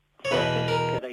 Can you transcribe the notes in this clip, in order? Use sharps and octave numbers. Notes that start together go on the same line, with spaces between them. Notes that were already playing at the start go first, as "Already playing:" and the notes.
C#5
E2 B2 B4
A#4